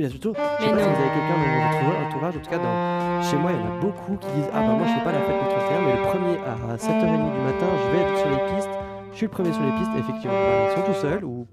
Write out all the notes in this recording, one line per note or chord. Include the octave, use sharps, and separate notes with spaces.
D4
D#3
F3
G3
A3
A#3
G3
A3
G3
A3
G3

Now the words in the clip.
il Y a toujours je sais pas si vous avez quelqu'un dans vos entoura- entourages, en tout cas dans, chez moi, il y en a beaucoup qui disent Ah bah moi je fais pas la fête le 31, mais le premier à 7h30 du matin, je vais sur les pistes, je suis le premier sur les pistes, et effectivement, bah ils sont tout seuls, ou